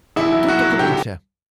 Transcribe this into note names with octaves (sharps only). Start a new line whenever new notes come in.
A1 E4
F#3
F#3 F#4
F#3
D3 G4